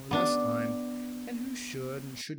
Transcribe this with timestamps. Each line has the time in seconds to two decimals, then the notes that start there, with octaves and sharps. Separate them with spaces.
0.11 B3 D4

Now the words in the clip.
or less time, and who should and should